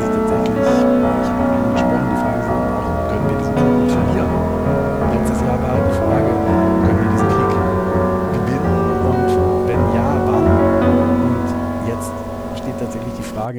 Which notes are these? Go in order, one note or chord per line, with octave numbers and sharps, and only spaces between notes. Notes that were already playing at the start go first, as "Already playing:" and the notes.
Already playing: B1 A3
B1
C#4
B2 B3
B1
B1 C#4
B1
B2
B1
E1
C#3
C#3 B3
E1
E1
C#3
D2
E1
G1 C#4
E4
D3 D4
F#2 E4
G1
D3 G4
F#2
F#2
D3
F#1 G4
F#4
F#1
F#4
F#1
F#1
F#1 F#4
E4
F#1
C#4
F#1 B3
B3